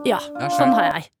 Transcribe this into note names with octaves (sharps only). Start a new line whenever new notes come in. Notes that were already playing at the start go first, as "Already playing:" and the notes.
Already playing: D4
F4
D4
C4